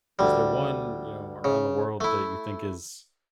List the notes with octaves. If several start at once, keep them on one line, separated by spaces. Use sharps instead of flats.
D2 G3
C#3
A3 E4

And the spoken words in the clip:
Is there one, you know, around the world that you think is